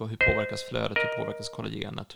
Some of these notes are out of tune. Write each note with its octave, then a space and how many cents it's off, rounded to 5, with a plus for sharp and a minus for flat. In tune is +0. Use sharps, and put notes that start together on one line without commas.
C5 -20 D#5 +15
A#4 +15 D#5 +0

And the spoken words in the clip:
Hur påverkas flödet? Hur påverkas kollagenet?